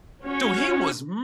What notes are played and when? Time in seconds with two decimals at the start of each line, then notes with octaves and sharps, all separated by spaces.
0.23 C#4 F#4 C#5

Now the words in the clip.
Dude, he was